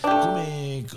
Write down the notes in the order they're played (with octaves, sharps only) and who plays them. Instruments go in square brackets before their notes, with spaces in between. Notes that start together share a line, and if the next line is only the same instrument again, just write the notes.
[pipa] D4
G4
A3